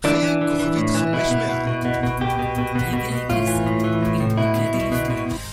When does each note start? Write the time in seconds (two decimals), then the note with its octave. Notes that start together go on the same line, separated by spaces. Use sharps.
0.05 E3 D4
0.22 E3
0.41 E3
0.59 E3
0.77 A2
0.95 E3
1.13 B2 E4
1.31 B2
1.49 B2
1.67 B2
1.85 B2
2.03 B2
2.21 B2 G4
2.39 B2
2.58 B2
2.75 B2
2.93 B2
3.12 B2
3.30 A2 F4
3.47 E3
3.66 A2
3.84 E3
4.03 A2
4.20 A2
4.37 B2 E4
4.56 B2
4.74 B2
4.92 B2
5.10 B2